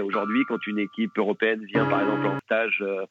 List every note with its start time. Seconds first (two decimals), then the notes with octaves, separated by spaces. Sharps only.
0.13 D6 E6 F6
1.75 C#3 D4 E4 C5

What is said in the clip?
Aujourd'hui quand une équipe européenne vient par exemple en stage